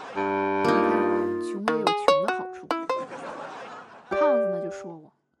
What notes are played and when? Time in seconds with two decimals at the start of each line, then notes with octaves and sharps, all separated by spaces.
0.17 G2
0.64 A#3 D#4 F4
1.68 D#3
1.87 G#4
2.08 C#5
2.28 F#4
2.71 E4
2.89 C5
4.11 G4 D5